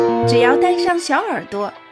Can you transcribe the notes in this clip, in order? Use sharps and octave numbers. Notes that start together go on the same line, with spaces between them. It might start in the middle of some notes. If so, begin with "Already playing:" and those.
Already playing: F4 A#4
A#3
A#2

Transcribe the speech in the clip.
只要带上小耳朵，